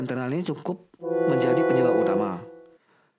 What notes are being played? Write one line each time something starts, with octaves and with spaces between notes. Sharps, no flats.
E3 F3 F#4 B4